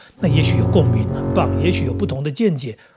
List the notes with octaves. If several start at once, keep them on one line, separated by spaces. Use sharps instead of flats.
A#1 F#2
F#1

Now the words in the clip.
那也许有共鸣，很棒；也许有不同的见解，